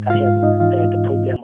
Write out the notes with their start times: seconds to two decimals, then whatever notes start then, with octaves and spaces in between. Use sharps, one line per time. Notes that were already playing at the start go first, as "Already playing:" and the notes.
Already playing: G#2
0.10 F4 F5
0.14 G#2
0.37 G#2
0.43 D#4 D#5
0.60 E3 F4 F5
0.83 G#2
1.05 G#2